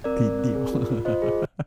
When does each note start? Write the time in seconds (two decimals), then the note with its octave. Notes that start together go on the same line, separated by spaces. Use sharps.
0.04 C4 A#4 D5
0.21 C4
0.39 C4
0.55 G#4
0.72 F4
0.89 F4
1.05 F4 C5 D#5
1.22 G#4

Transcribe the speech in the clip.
ทีเดียว